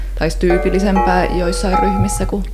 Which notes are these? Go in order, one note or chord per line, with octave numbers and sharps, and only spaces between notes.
G#4 A4 C#5 D5 F#5
F4 A#4 G#5 C#6
B4
F#5 G#5 E6